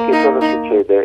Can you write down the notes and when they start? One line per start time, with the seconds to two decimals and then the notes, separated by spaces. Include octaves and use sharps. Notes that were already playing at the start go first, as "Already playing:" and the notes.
Already playing: A#3
0.12 D#4
0.41 D#4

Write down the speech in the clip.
che cosa succede?